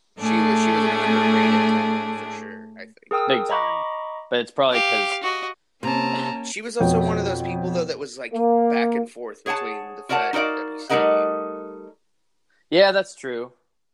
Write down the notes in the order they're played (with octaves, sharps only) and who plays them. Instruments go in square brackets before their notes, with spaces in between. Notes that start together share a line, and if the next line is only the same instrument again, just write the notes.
[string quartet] A2 A3 D4 G#4
[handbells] G#4 A#4 G5 D#6 E6
D#5 A#5 B5 C#6 D6
[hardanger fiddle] G4 F5
F#4 D#5
[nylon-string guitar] C3 [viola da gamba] A#3 C#4 [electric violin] A5 A#5
[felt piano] F2 B2 B3 C#5 G5
[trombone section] A#3
[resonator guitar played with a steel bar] G#4 C#5 F#5 G#5 A5
F#4 A#4 D5 F#5 A5
D#4 F#4 A#4 D5 F5
G3 A3 D#4 A#4 D#5 F#5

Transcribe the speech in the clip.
She was she was an underrated talent for sure. I think big time. But it's probably because she was also one of those people though that was like back and forth between the Fed and WCW. yeah, that's true.